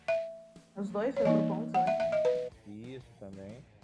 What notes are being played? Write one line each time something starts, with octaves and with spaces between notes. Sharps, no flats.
E5
C#5
E3 A#3 D#4 D#5
F#5
E5
E5
D#5
B4